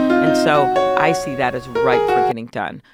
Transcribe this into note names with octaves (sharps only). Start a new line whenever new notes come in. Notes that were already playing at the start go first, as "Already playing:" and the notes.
Already playing: C4 D#4
F4
D#4
F#4
C#5
A#4
G#4
F#4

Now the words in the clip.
And so I see that as ripe for getting done.